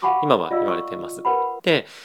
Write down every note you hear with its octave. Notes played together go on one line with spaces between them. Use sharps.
F5 F#5 G#5 B5 C#6 D6
F4 D5 D#5 F5 E6
C#6
A#4 B4 F#5 B5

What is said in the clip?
今は言われています。で、